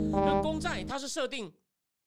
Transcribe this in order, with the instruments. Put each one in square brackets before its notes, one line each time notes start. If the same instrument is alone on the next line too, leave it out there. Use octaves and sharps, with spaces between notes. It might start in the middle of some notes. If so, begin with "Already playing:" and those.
Already playing: [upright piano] D#2 D#3 G#3
[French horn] G3